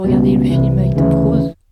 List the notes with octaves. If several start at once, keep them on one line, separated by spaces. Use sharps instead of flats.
C#2 B2 G3
C2 C3 E3
D2 C#3 E3